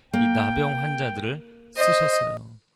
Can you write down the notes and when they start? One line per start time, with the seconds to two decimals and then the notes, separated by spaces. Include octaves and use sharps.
0.13 A#3 G5
1.77 C5 D#5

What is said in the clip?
이 나병 환자들을 쓰셨어요.